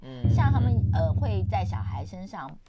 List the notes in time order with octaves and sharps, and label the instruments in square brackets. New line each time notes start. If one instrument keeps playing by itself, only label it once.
[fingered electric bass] E2 G2 A#2